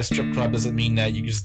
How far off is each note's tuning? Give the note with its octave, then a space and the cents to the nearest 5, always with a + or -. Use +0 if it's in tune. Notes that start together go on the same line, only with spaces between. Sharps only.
D3 +25 A3 +45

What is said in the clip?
a strip club doesn't mean that you just